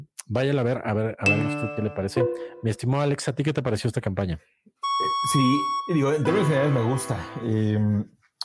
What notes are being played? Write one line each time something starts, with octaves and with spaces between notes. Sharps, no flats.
D3 E7
F4 B4
C#6
A2 C4 B4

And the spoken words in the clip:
váyala a ver, a ver, a ver usted qué le parece. Mi estimado Alex, ¿a ti qué te pareció esta campaña? Eh, sí, digo, en términos generales me gusta. Em,